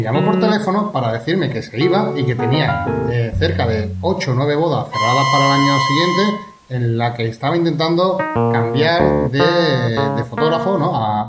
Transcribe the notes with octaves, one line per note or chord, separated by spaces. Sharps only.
F#3
C#3 F#4 A4 C#7
B3 G#4 F#5 A#5
B2 C5 D#5 G5 A#5
E2 G2 F5 G5 B5 F6
D#2 A2 C3 A4 A#4 G#5
F#2 F#3
B5 C6
D#4
A#2
D2
F3
C#3
A#3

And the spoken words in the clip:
llamó por teléfono para decirme que se iba y que tenía eh, cerca de 8 o 9 bodas cerradas para el año siguiente en la que estaba intentando cambiar de, fotógrafo, ¿no?